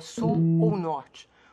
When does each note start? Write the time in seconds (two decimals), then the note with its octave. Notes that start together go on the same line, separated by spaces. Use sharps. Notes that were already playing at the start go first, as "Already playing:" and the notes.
0.18 A#3
0.23 E3
0.29 G#3
0.35 E3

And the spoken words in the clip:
sul ou norte,